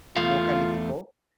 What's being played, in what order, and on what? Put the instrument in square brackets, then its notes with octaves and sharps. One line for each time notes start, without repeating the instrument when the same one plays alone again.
[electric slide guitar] E2 A3 F5 [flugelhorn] F4